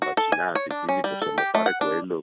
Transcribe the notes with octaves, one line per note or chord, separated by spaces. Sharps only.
F#4
A4
G#5
C#5
D4
C#4
G3
A4
G4
A3
F#5
D4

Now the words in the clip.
vaccinati quindi possiamo fare quello